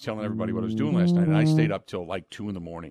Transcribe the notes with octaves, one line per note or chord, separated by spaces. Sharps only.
A2
F3
D#3